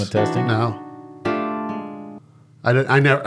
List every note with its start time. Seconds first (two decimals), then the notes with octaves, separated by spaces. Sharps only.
0.16 E3 D4 D#4 F#4
0.36 F#4
1.25 A3 D4 F4 G4
1.69 G#3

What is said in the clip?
with testing? No. I, didn't, I never.